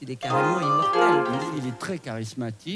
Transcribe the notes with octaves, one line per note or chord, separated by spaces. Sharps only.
F5
D#3 G#3 C4 F4 D#5
D5
G4
F3 A#3 F4 G#4
G4
A#3
D4